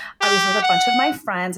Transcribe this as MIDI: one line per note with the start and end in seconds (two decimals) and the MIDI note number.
0.21 0.61 67
0.62 1.09 78